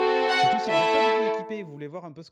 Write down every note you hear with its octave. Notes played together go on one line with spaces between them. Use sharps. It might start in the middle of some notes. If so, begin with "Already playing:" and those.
Already playing: C4 F#4 A4
F#5
A3 E4 A4 E5